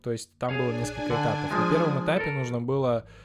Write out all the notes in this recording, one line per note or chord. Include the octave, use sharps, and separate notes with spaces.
D4 G#4 C#5 F5 G#5
D3 F#5
F3 G#3
A4 A#4